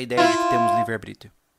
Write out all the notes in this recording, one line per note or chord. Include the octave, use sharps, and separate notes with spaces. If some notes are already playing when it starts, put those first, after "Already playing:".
E4 F4